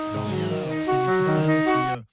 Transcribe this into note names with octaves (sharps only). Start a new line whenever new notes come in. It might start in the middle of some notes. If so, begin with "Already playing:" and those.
Already playing: D#4
G#2
F#3
D#3
D#4
F#4
F#3
D#3
D#4
F#4